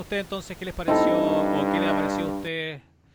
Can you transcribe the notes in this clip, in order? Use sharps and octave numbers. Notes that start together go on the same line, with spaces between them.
G2 C4 D#4 E4 A4